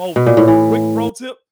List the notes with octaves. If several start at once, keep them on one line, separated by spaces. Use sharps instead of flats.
B2
A#2
A2
E3